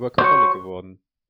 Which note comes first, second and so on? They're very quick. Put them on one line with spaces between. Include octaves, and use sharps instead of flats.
C5 F#4 C#5